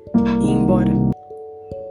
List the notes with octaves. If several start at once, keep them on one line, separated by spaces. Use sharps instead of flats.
C2 A#3
C3 D#3
C2
C3 D#3